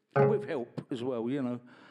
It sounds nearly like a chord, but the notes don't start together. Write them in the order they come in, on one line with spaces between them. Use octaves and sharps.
C#3 G#3 G#2